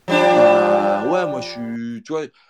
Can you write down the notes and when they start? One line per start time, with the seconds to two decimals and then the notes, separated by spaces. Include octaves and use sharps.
0.08 F3 G3 D4